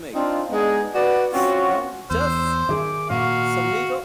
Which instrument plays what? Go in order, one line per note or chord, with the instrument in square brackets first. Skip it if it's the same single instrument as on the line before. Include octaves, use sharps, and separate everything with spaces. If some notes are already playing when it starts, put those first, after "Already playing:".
[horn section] C4 D4 D#4 F4
G#3 B3 D4 D#4 G#4
F#4 B4 D5
C4 C#4 F4 F#4
[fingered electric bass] E2 [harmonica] C5 [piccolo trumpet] E6
[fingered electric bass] D#3 [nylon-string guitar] G#4 E5 [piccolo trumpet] D6
[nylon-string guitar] A#2 [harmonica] F#4 [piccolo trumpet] F5